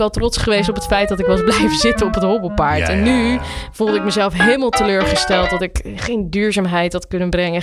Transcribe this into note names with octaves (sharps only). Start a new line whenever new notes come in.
F3
E3
D#5
B4
A4
D#4
D5
A3
E5
G#3
C#3 G#3 C4
C#4 D#4
D3 D4 G#5 G#6
B3 E4 G5 E6
C6
D4 D#4 B4 D5
F#4 G6
A#3 E4 D5 F#5
F4 B5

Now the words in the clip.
al trots geweest op het feit dat ik was blijven zitten op het hobbelpaard. en nu voelde ik mezelf helemaal teleurgesteld dat ik geen duurzaamheid had kunnen brengen.